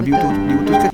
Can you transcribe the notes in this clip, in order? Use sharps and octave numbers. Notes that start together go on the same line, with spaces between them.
G#3 G5
G2
G2
G#3
G5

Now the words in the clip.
Nabi utus, diutuskan